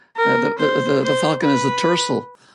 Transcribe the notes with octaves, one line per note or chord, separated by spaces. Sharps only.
A#4
C5
C5
B4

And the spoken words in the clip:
uh, the, the the the falcon is a tercel.